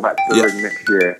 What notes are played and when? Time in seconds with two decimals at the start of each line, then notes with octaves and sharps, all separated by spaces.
0.18 G5
0.31 F6
0.43 B6
0.59 B6
0.71 B6
0.87 F#6
1.01 D7